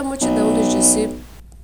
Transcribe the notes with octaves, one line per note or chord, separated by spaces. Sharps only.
B1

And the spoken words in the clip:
a multidão dos discípulos